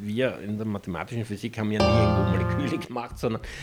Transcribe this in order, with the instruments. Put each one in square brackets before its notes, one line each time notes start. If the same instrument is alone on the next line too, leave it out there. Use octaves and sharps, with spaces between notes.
[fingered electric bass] E2 A2 [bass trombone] F3 [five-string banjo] G4 D5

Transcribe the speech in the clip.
Wir in der mathematischen Physik haben ja nie irgendwo Moleküle gemacht, sondern